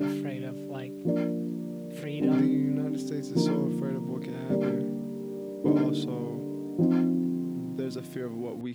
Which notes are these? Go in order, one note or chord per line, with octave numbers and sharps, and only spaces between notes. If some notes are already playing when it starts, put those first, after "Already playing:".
Already playing: D3 G3 D4
F3 A#3 D4
D3 G3 C4
D3 F3 A#3 D#4
D3 G3 A#3 D4
D3 G3 A#3 D#4
F3 C4 D#4